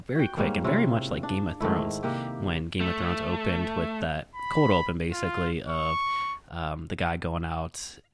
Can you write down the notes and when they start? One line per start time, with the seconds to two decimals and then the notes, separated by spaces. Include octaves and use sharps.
0.15 F#4 G5
0.37 G#2 G3 A#3 C#4
0.64 C3 C#4 E4 F4
1.23 D4
1.60 G#2 D#3 A3 E4
2.03 C3 A#3 G4
2.81 A3
4.35 B5
5.11 F4
5.68 C#6